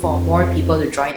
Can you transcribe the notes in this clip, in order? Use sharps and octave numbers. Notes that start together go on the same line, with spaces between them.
F2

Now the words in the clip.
for more people to join